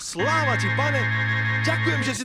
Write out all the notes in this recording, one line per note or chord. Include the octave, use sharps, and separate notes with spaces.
A2 C#4 C5 G#5 A#5